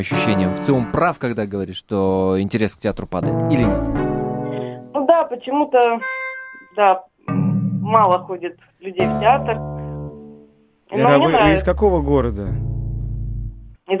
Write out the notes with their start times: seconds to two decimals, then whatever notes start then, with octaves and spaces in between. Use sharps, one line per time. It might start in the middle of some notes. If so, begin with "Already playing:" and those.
0.11 D3 F3 F#3 D4 F#4
3.23 A#2 D3 E3
3.62 A1 C#4 D4
3.95 B2 D3 G#3 F#4
6.01 C5
7.28 A#2 D3 D#3 F#3 G3 C#4
9.00 D2
11.45 C#2
12.45 G1 A2 C#3